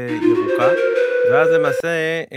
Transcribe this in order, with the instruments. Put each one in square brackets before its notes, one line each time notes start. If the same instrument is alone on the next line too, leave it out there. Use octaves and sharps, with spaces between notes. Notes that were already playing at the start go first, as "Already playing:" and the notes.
[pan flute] D#4
F4
F#4
C5
C5
A#4
B4
C5